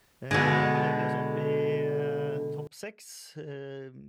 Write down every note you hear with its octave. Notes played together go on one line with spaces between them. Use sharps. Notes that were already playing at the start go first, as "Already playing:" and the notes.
B2 D3 G#3 A4